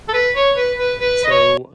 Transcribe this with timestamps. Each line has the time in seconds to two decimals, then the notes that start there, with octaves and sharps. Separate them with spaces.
0.08 A4
0.13 B4
0.35 C#5
0.56 B4
0.77 B4
0.99 B4
1.24 D#5
1.31 C#5